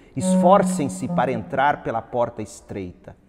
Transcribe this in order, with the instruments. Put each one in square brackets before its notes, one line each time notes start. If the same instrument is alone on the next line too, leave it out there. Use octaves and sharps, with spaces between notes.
[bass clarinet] F#3
F3